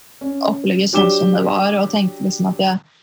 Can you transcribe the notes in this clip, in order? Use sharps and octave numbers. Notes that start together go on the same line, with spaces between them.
C#4
F#3 D4 G4 D6 E7 G7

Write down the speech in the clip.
opplegget sånn som det var, og tenkte liksom at jeg,